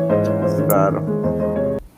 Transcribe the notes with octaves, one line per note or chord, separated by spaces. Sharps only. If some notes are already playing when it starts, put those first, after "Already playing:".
Already playing: E3 C#5
G#2 C5 D#5
E3 C#5
E3 C5
D#3 C#5
D#3
D#3
G#3
E2 C5 D#5
G#3 C5 D#5
C3 C#5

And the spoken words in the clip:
Claro.